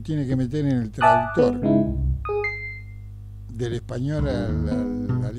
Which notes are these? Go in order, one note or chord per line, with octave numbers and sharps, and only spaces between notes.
E5 G#5 A5 D6 D#6 F#6
B3
C#3 G#3 D#4 E4
C2
G#4 D#6
C7
C2
G2
D#2
B3
B2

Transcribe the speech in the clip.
tiene que meter en el traductor del español al,